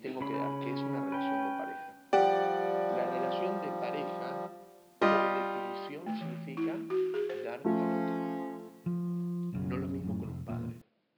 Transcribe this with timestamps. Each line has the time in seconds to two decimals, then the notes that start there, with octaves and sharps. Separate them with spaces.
0.21 C#3 C#4 B5
1.12 B4 G5
2.13 F3 G3 G4 D5 F#5
5.01 G3 F4 G4 D#5
6.06 A3
6.21 E3
6.57 E4
6.90 F#4
7.14 G#4
7.29 C5
7.65 F3 A3 C#4 F4
8.86 F3
9.53 B1 F#2 C#3
10.03 F#2 A2
10.23 F1
10.49 E1 A#2